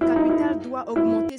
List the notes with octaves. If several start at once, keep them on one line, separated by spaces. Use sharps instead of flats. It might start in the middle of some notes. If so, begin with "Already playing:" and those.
E4
D#4
E4
E4